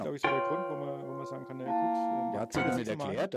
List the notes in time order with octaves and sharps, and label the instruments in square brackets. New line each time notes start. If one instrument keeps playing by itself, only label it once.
[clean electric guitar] F4 G5 [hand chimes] B4 C#5 C6
[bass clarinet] A#3 [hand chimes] E4 A5
[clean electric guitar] F2 F3 F#5 [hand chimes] A#3 B4 C5